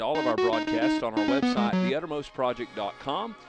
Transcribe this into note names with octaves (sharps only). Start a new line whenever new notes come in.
D#4
F#4
D#4
D#4
D#4
D#4
C#4
B3
G#3
F#3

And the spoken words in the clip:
all of our broadcasts on our website, theuttermostproject.com.